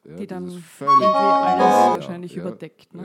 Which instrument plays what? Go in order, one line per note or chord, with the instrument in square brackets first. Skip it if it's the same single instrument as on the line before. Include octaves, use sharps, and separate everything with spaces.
[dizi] C#6
D#5
[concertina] C#4
[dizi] F#5
[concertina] G#3 B3 G#5 [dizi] C5